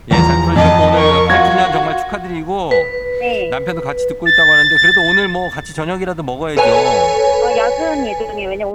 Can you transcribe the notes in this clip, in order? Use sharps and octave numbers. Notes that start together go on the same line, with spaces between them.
E2 F3 A#5
F2 D#5 A5
A#4 C#6
F4 F#4 C#6 G#6 A#6
B4
A6
A4 B4 C#5 G#5